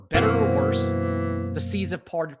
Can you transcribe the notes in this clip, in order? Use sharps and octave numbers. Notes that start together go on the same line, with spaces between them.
F#2 B2 E3 A#3 C4 F#4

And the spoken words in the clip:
better or worse, the seas have parted